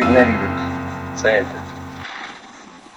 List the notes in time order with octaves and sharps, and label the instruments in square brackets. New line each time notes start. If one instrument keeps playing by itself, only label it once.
[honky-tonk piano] F#1 F2 F5 E6 D#7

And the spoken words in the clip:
игнорируют за это.